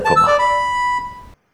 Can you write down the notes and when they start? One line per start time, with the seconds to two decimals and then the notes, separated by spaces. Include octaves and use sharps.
0.05 A5
0.16 E6
0.28 D5
0.39 B5